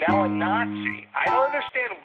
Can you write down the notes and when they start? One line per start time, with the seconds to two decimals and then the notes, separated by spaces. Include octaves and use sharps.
0.08 G#2 C6 C7
1.26 G5 A5 B5 E6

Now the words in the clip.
now a Nazi. I don't understand